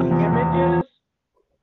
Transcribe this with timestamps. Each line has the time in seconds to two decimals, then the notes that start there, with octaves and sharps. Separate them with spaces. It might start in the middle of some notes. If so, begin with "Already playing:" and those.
Already playing: E2 C3 F3
0.11 E2
0.33 E2
0.53 F3